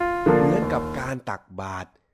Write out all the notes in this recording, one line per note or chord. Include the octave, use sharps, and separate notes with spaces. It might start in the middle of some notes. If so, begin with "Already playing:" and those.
Already playing: F4
D3 F3 A#3 D4
D#2